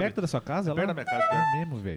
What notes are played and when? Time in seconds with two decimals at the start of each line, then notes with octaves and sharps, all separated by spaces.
1.07 F#5
1.19 E5
1.31 A5